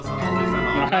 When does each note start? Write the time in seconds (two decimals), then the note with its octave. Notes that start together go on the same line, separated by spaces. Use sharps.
0.04 G#2 C#3 E5 C6
0.22 F#3 F4 A4 E5 A#5 B6
0.36 A3 F#4 E6
0.49 A#1 F5 A5 B5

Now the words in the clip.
Altså, alle disse Nei,